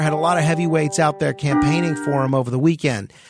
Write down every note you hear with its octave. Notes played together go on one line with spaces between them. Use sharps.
G3
D4 G4 A#4 F#5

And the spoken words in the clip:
had a lot of heavyweights out there campaigning for him over the weekend,